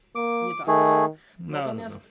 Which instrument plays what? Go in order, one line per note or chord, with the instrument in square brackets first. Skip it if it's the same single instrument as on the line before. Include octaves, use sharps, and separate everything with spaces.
[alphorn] A#3 [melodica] D6
[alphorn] D#3 [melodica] A3 G#4